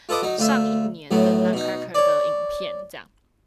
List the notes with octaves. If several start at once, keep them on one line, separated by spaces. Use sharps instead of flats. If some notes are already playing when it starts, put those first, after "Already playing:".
F4 A4 B4 D#5 D6
F#3 D#4
D2 F4 E5
F#2 A2 F#3 B3
B2 D#4
C#5 D5